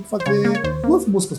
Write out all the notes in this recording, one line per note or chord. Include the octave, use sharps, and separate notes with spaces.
C5
C#3 C#5
A#3
C#5
D#2 C5
A#3